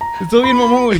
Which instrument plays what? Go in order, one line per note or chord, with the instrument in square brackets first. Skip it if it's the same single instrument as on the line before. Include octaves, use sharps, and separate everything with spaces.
[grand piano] A#5
B5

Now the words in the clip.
Estuvo bien mamón, güey.